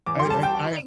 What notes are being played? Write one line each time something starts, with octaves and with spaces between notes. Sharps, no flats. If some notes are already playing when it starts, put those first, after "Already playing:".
E2 D6
C6
G3
A5
G5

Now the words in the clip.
What I, I,